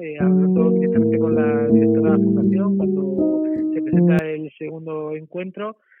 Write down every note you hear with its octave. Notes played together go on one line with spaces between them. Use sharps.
F#3
A#3
A2
A#3
A2
G3
G3
F#4
D#4
D#4
F3